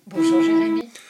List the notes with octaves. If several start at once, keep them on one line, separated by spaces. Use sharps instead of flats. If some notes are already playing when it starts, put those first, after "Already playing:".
E4